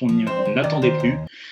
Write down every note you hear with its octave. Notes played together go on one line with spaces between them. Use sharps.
F3
C4 C5
D3
D#3 D5
D#3 C5
D#2